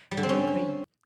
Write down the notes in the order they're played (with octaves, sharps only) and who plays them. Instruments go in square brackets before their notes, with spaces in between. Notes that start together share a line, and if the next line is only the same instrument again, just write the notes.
[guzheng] G3
D3
C4
C#4